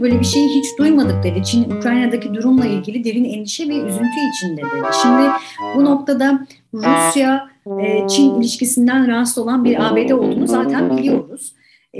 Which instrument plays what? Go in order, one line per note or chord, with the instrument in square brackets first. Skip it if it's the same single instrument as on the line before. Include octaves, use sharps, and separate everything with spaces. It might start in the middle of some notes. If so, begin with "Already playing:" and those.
[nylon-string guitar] F#2
A#4
G#3
G2
G#3
D3
[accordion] A#2
A5
A#4
E4 G4 C#5
G#2 B5
D3 F3
[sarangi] E3
[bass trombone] G3
[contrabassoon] G1
D#2
A2
C2
G#1
D1
A#2
C#3
F2
C3
D#1